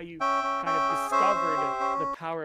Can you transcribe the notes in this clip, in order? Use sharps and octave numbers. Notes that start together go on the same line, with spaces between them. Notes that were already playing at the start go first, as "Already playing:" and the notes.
C#4 E5 G5
C#4
C#4 E5 G5
G#4
C#4 C5 E5
C#4
G4
C#4